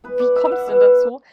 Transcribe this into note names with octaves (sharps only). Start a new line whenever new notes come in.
E3 B3 B4
D5
E5
E5
F#5
E3 B3 E5